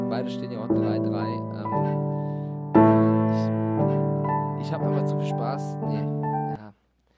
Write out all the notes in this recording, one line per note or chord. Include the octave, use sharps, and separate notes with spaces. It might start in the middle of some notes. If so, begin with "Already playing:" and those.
Already playing: B2 G3
A2 E3 G3
B5
B5
D3 G3 A5
A2 E3 A3 A5
D3 G3
B5
A5
D3 G3
G5
G5
D3 A3 A5
A5
G5